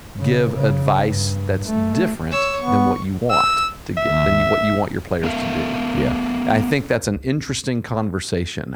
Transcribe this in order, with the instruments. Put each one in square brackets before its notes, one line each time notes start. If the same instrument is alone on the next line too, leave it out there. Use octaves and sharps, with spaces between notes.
[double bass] C#3
C#3
G2
A3
[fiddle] C#5 E6
[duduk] B3 [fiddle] C#6
[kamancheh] E6
[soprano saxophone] E5
[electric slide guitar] A3 B3 A#4 E5 F5